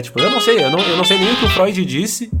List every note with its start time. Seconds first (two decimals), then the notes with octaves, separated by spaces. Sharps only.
0.19 G#4
0.59 G5
0.79 D#4 F4
1.04 A4
1.23 C4 G#4
1.46 G4 E5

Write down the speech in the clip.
Tipo, eu não sei, eu não, eu não sei nem o que o Freud disse